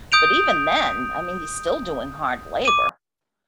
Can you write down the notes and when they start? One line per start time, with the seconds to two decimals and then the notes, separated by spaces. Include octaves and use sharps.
0.12 D#6 G6 D7 F7
2.65 D6 D#7